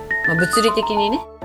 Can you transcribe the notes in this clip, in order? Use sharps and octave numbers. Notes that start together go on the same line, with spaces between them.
A#6
A6
F#6
D#6
C6
A#5
A5